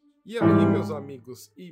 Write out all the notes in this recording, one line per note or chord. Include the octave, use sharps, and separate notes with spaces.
G#2 E3 G3